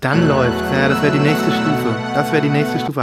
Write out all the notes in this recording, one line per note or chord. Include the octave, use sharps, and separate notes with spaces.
E2 B2 F#3 A3 F#6
E6
F#5
B2 A3
F#5